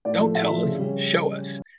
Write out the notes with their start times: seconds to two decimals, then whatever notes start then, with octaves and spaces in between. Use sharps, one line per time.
0.05 A2 D5
0.20 F3 A3
0.34 A2 E5
0.50 F3 A3
0.65 C#3
0.79 G3 C#4